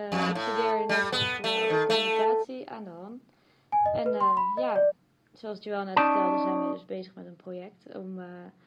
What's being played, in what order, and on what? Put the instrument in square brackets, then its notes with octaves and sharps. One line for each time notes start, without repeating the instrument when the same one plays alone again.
[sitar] F2
A2
G3
B3
A3
D#3
A3
[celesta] G#5
D#5
B4
C6
B5
D#5
D5
[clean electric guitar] C#4 D#4 D5 A5